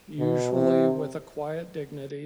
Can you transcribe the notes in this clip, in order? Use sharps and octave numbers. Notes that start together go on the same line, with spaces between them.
B2
C3